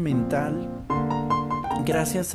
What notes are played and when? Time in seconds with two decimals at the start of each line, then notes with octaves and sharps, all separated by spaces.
0.09 A#2 F3 C4
0.90 D3 C6
0.94 A#3
1.10 A#5
1.30 C6
1.51 C6
1.64 G5
1.70 D3 A#3 A#5
1.91 F5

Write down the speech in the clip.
mental gracias